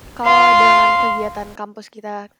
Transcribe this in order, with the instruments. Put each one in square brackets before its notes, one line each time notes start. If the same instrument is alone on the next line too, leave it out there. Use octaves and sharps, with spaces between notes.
[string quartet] F5 C6